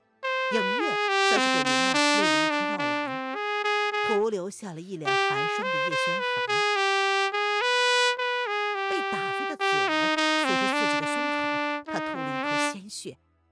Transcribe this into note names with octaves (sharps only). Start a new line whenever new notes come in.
C5
B4
G#4
G4
C4
C4
D4
D#4
D4
D4
C4
G#4
G#4
G#4
G4
G#4
C5
C5
B4
G#4
G4
G#4
B4
B4
G#4
G4
G4
D#4
D#4
C4
D4
D4
D#4
C4
D4